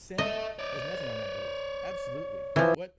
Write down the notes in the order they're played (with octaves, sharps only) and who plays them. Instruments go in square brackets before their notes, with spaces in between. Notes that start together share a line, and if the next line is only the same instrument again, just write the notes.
[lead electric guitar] A4 E5 [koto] D#5
[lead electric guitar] C#5 D5
[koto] E3 F3